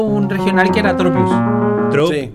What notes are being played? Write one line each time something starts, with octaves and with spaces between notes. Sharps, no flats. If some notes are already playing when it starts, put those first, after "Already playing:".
C#3
F#3
F#3
F#3
F2
C4
C4
F#3
A#2
G#3
G#3
A#2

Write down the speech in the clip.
un regional que era Tropius. Tro- Sí.